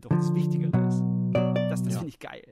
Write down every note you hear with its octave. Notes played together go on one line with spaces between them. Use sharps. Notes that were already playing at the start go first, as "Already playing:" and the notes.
D3 F3
B2 F#3
B2 F#3 D5
D5